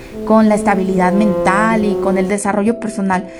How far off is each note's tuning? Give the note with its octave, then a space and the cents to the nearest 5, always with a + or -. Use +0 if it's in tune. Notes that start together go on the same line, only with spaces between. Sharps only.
A3 -25
F3 -20
F#3 -15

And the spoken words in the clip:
con la estabilidad mental y con el desarrollo personal.